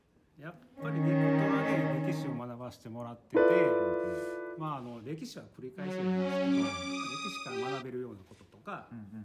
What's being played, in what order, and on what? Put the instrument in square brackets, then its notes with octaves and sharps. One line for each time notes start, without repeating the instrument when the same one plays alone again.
[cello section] D#3 C#4
[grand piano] E4 F4 A4 B4 D5
[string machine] F#3
C#4
D6
D#6
G4